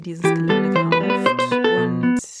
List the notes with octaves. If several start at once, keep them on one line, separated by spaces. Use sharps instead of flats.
E3 G4
G3 B3 A4
E3 C5
B4
G3 B3
B4
B2 C5
C5
B3 B4
A4
B2
B3